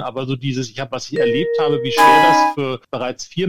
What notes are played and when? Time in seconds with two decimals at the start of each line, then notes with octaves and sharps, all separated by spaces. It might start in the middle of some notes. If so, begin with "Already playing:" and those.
1.16 A#4
1.98 C#4 D#4 G#5 B5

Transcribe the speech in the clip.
Aber so dieses, ich habe, was ich erlebt habe, wie schwer das für bereits vier